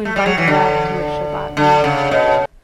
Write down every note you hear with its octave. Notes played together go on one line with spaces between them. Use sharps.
A3
G3
F#3
E3
D3
D3
C#3
B2